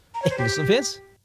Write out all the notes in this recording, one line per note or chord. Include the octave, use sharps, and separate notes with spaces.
A#5
C#5
C5
G4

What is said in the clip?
ekleste som fins